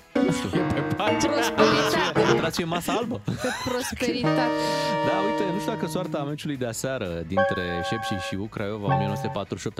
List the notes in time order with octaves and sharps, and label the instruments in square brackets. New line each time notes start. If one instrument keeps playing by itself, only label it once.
[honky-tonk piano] B3 C#4
G1 D#3
A2 A#3 D#4 A5 C#7 F7
F1 A3 D#4 D6 D#6 E7
C#2 E3 G3 A4 D#5 G#5
C#2 A#3 F4 G#4
[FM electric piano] D#3 D#4 [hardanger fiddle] A#4 [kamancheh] D5
[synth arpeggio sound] C#5 G5 C#6 G6 G#6
C#3 C#5 G5 A5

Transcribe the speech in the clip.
Nu știu. E pe pace. prosperitate. Trație masa albă. Pe prosperitate. Da, uite, nu știu dacă soarta meciului de aseară dintre Șepși și U Craiova 1948,